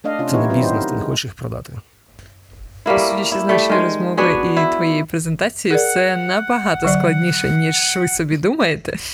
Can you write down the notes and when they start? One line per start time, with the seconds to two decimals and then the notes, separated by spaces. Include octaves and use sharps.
0.04 A3 D4 D#5 F5
0.19 C3 C#4 D4 F4
0.34 E3 B3 D#4 E4 G4 C#5
0.49 F#3 B3 C4 E4 F4
0.61 D#3 B3 D#4 F4 G4 C5
0.92 G#3
2.86 G3 A3 A#3 E4
3.32 E4
3.49 G3 A3
3.69 D#3 G#3
4.17 B3 D4 F#4 G#4
4.57 E4
5.70 G#4 A#4 D5 F#5
6.85 D3 F#3 D5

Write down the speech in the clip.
це не бізнес, ти не хочеш їх продати. Судячи з нашої розмови і твоєї презентації, все набагато складніше, ніж ви собі думаєте.